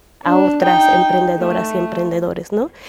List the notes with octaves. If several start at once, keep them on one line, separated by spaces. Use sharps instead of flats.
D4
D#4 G5
A3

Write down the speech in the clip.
a otras emprendedoras y emprendedores, ¿no?